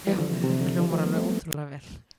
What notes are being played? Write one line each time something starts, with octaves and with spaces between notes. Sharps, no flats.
E3 G3
D3 F3
C3 E3
C3
D3
D3 F3
F3 A3
G3 B3
A3 C4